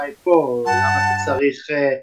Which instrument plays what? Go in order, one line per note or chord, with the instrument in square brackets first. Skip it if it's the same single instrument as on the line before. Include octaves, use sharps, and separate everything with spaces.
[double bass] G2 [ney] F#5 [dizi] A5